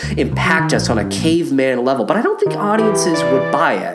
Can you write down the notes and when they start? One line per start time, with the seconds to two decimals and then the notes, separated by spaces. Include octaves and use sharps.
0.03 D2
0.32 C2
0.45 F#3
0.59 D#3
0.77 A#1
0.89 F1
1.03 G2
1.18 A#1
2.46 D#3
2.77 E3 E4 G4
3.14 D5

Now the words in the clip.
impact us on a caveman level, but I don't think audiences would buy it.